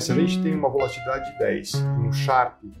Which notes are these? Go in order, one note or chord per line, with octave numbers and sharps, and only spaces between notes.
F#3
F5
C#3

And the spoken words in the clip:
Se a gente tem uma volatilidade de 10 e um Sharp